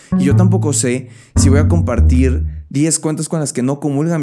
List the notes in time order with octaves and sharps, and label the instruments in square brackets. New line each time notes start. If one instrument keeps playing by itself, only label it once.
[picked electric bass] F#3
A2
D#1 F#2 A#3 C4
D#2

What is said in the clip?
y yo tampoco sé si voy a compartir 10 cuentas con las que no comulgan